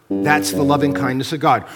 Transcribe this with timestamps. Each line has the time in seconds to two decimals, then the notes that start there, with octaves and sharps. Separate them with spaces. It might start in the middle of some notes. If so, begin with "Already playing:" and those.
0.10 G2
0.52 F#2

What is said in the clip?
That's the loving kindness of God.